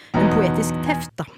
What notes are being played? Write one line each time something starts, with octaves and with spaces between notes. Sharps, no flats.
E2 B2 F#3 B3 D#4 A#5
G#5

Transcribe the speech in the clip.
en poetisk teft, da.